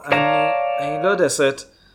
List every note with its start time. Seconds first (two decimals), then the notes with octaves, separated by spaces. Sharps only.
0.12 C#5 D5 F5 A5 A#5